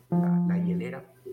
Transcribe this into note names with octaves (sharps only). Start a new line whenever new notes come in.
F3